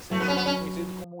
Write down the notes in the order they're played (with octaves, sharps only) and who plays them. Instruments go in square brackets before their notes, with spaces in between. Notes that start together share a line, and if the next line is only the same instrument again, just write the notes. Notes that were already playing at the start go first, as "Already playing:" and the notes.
[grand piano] F#2 [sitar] A3
[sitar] B3
C#4
B3
C#4